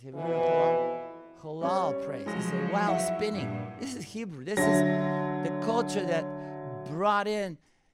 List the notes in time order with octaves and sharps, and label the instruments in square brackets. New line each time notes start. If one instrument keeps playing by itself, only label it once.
[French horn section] F2 B2 E3
[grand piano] G3 C#4 C#5
[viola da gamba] F3 F#3 [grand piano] G#3 A#6
[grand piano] E4 E5 F#5
[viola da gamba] G2 A#2
[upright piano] D3 E5 [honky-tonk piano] F#3 A#6